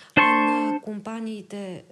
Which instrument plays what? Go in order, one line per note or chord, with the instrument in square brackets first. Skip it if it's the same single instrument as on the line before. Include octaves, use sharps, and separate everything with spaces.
[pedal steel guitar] D4 C5 A5 C6 C#6